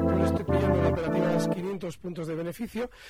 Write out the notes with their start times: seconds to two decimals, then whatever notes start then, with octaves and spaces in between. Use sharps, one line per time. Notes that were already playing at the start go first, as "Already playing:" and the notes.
Already playing: F2 E3 A3 C4 E4
0.48 E2 C3 G3 D4 F4
1.06 E3 A3 D4